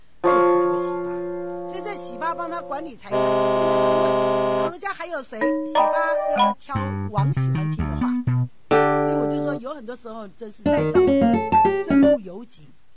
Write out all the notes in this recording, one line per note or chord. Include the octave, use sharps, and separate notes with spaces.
F3 C#5 F5
C3 G#3
D#4 C#5
D5 D#5 G5 A#5 B5
G#3 F#5 B5
G2
C#3
C3
D#3
D2
B3
B2
D3 G4
D4
D#3
F#4
C#4
A#3
A4
A5
G4
C#4
D5